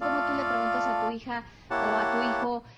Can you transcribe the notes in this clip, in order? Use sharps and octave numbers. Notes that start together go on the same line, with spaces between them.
A3 F4 A4 D5 F5
A#3 E4 G4 C#5 F#5 A5